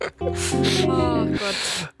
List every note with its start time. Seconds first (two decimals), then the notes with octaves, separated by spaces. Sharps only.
0.21 F2 F4 G4
0.52 C#3 F#3 A3 C4 F4 G4
0.76 F#4
0.83 F2 D#4 F4
0.99 D#4
1.14 C#3 F#3 A3 C4 D#4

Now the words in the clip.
oh Gott.